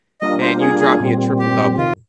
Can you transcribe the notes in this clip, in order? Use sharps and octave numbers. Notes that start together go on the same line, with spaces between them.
G3 A#3 D4 F4 D#5
C5
G#4
G#4
A#2 G3 C4
G4
C3 D#3 F4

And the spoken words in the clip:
Then you drop me a triple double.